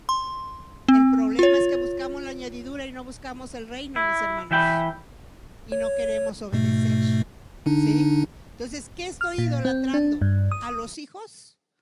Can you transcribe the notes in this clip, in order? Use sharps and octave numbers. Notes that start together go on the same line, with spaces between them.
C6
C4
F4 C#5
E4
E3 E5 G5 B5
C#5
G#2 B2 A3
D3 D4 D#4
F6
A#2
C4
D4
G2
D#6